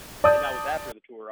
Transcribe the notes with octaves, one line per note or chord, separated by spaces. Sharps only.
D5 A5 D#6 G6